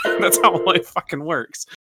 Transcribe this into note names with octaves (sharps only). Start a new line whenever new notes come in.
F4 A4 A#4 C5 D#5 E5